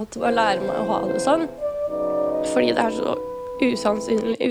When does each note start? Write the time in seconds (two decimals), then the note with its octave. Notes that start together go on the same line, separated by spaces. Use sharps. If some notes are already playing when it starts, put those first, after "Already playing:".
0.17 E2 C#3 E3 C5
0.60 C5
1.02 C5
1.59 D5
1.86 C#3 F#3 B3 D#4 D5
2.29 D#5
2.71 B4
3.56 G#2 E3 A3 C4